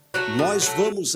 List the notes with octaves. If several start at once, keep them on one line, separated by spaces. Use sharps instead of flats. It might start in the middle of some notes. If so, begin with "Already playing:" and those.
F#3 A3 F#4
A2
F#3 A3